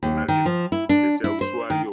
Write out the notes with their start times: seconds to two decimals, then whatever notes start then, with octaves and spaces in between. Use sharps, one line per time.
0.03 D#2
0.28 D#3
0.45 F3
0.72 E4
0.89 D4
1.24 E4
1.41 C5
1.70 D#3